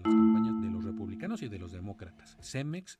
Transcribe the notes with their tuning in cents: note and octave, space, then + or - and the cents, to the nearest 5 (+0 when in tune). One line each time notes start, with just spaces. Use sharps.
A3 +10 E4 +0